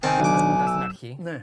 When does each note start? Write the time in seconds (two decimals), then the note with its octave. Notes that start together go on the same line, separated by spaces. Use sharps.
0.03 D#3 C4 G#5 A5
0.20 B1 D#3 D4 D6
0.67 E6